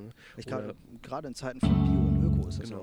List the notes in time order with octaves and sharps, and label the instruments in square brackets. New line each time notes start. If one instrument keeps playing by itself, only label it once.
[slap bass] C#2 F#2 A3